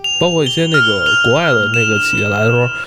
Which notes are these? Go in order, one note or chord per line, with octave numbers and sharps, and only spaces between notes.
F7
G7
F6
F7
E7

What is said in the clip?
包括一些那个国外的那个企业来的时候，